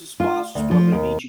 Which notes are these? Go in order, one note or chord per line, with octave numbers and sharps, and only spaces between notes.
F4
D2
F3
D#2